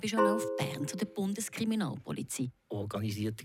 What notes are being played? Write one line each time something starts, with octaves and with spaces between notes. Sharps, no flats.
E4 G#4 C5 A#5 C6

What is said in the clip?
bist du auch noch auf Bern zu der Bundeskriminalpolizei. Organisierte